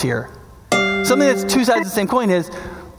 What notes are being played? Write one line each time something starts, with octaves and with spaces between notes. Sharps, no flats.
G3 G4 F5
E4 E5